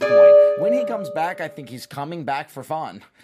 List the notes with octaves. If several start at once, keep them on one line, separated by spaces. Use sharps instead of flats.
G#4 D5